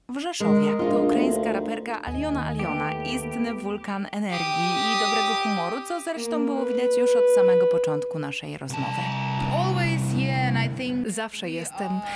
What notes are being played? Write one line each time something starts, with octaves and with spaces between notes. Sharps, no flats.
G#3 A#4
A#1 A#3 D#4 F4
D2
D#2 D#5 G#5
A3 B3 G4
G4 D#6
A#3
B4
C2 A5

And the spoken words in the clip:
w Rzeszowie. To ukraińska raperka Aliona Aliona, istny wulkan energii i dobrego humoru, co zresztą było widać już od samego początku naszej rozmowy. Zawsze jestem